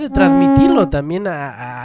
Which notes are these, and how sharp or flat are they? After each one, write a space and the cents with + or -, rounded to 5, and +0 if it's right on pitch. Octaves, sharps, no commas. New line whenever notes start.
C#4 -20